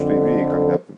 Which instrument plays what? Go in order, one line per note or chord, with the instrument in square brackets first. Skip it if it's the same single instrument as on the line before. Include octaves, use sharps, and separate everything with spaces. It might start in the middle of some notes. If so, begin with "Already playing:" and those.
Already playing: [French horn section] F2 D3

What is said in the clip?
что евреи, когда